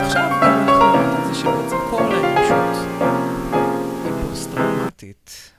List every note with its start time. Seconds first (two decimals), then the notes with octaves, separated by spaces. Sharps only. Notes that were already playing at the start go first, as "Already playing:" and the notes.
Already playing: C#3 G3 C#4 G5 G6
0.12 G6
0.16 F5 F6
0.31 C#6
0.42 C#3 G3 C#4 E5 E6
0.68 C#5 C#6
0.81 A#4 A#5
0.94 C3 E3 A#3 C#4
1.46 C3 E3 A#3 C#4 A#4 A#5
1.72 C5 C6
1.97 A#2 F3 A#3 C#4 C#5 C#6
2.11 G4 G5
2.23 F4 F5
2.36 G#4 G#5
2.49 A#2 F3 A#3 C#4
3.01 C3 F3 A#3 C#4
3.53 C3 F3 A#3 C#4 G#4 G#5
4.05 C3 E3 G#3
4.56 C3 E3 G#3